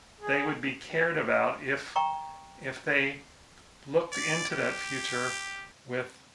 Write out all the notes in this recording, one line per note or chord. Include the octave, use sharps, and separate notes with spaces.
G#4
G5 A#5 C#6
D5
G4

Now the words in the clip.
they would be cared about if if they looked into that future with